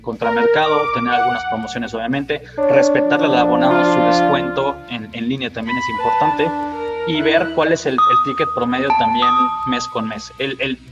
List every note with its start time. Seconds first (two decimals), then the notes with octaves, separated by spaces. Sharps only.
0.23 A#4
0.65 D6
1.10 F#5
2.59 D4 C#5
3.06 F3
3.70 F4
5.67 B5
5.96 B4 A5
6.30 D4
6.74 A#4
7.17 E4 F#6
7.98 D#6
8.90 A5
9.22 D#6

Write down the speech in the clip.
contra mercado, tener algunas promociones obviamente, respetarle al abonado su descuento en, en línea también es importante y ver cuál es el, ticket promedio también mes con mes. El, el,